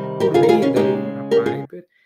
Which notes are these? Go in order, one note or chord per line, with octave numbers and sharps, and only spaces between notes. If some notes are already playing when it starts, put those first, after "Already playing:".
Already playing: C3 D#3 G3
G4 A#4
F4 G#4
A#4
F4 G#4
C#4 F4
C#3 G#3 D#4 G4
G4 A#4
F4 G#4